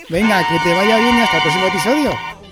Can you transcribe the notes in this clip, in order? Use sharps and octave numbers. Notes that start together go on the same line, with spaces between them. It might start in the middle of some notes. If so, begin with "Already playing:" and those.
F#5 A#5 C6 D6